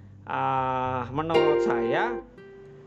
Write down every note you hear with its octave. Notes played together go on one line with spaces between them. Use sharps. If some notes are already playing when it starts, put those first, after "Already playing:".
C4 F4 G4 A#4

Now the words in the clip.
uh, menurut saya